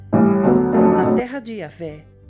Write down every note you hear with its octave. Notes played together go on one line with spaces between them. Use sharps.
A2 E3 G3
D2 D3 F#3 B3
F2 C#3 F#3 A3 D4
A2 F#3